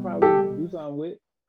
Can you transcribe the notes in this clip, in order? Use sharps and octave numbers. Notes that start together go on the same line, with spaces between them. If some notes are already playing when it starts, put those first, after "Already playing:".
Already playing: B2 G3
G4 A4